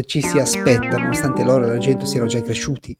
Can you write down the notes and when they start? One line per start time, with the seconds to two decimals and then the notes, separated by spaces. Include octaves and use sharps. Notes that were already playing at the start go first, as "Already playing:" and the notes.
0.23 F3 D4
0.45 A#3
0.53 G3
0.67 A#2 B3
0.83 C4
0.90 F3
0.98 C#4
1.12 D#3 D4
1.34 G3
1.57 B3
1.78 G3
2.00 C#3
2.23 A#3
2.45 A#3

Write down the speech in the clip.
ci si aspetta, nonostante l'oro e l'argento siano già cresciuti,